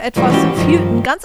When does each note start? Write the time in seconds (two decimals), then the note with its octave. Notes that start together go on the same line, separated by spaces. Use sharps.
0.16 C#2 A2 F3 G3 A#3
0.30 E3 G#3 C#4 D4 F#4 G4
0.56 G2 D#3 F3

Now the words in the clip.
etwas viel einen ganz